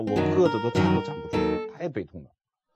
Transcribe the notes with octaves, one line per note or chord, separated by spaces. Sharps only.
C4
F#2 D#3 F#3 D4
A#4
F#2 D#3 F#3 A#4
D#2 D#3 F#3 A4